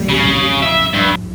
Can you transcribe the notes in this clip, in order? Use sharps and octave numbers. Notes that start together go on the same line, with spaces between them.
C#3
E5
G2